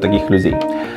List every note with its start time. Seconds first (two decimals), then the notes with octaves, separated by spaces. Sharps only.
0.06 D#4
0.33 A#6
0.52 D#4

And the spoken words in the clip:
таких людей.